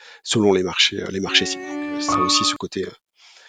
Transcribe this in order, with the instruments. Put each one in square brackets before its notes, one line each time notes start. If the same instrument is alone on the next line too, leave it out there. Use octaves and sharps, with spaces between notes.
[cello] C#4 F#4
D4
[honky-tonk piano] C#6 D#6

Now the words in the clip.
selon les marchés, les marchés cibles. Donc ça aussi ce côté